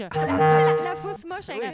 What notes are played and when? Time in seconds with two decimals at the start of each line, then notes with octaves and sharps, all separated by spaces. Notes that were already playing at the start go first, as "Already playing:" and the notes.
0.15 D#3
0.27 F#2
0.39 D#3